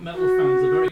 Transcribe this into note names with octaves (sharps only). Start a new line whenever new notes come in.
F#4